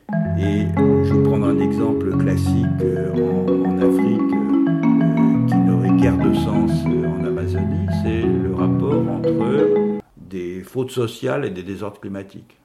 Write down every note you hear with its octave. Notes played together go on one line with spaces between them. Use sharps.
E3 G#3
F#2
E3 G#3
F#2
C#3 G#3 C#4 G#4
F#2
C#3 G#3 C#4 G#4
G#3
C#4 E4 G#4
G#3
C#4 E4 G#4
F#2
C#3 F#3 C#4
F#2
C#3 F#3 C#4
E3
B3 F#4 A#4
E3
B3 F#4 A#4
F#3
C#4 F#4 B4
F#3
C#4 F#4 B4
G#3
C#4 E4
G#3
C#4 E4
E3
A#3 C#4
E3
A#3 C#4
B2
F#3 C#4
B2
F#3 C#4
E2
D#3 G#3 B3 E4
E2
D#3 G#3 B3 E4
E3
B3 F#4
E3
B3
F#4
F#2
E3 G#3
F#2
E3 G#3
E2
B2 F#3 C#4 F#4
E2
B2 F#3 C#4 F#4
D#3
A#3 E4 B4
D#3
A#3 E4 B4
G#3
D#4 G#4 B4
G#3